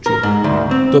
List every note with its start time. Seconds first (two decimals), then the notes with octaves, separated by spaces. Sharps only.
0.06 A#4
0.23 G#2
0.44 D2
0.71 C4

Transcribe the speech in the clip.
čina. To